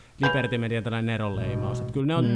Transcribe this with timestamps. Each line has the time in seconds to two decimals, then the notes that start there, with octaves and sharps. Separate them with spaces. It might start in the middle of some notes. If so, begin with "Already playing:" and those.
0.23 C#3 C#4 B4 G6 F7
1.32 A1 G#2 B2